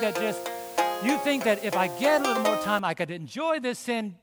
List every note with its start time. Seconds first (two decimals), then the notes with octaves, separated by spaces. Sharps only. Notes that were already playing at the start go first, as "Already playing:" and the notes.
Already playing: A#3 A#4
0.15 F3
0.46 A#3
0.78 F3 G#3 G#4
1.09 C#4
1.41 C3
1.72 F3
2.04 C3 G4
2.24 G4
2.35 C4
2.45 D#4 D#5